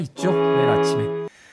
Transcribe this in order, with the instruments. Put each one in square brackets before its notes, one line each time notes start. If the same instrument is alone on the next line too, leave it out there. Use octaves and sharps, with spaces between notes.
[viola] E3 G#4 [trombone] C#4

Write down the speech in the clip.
있죠. 매일 아침에.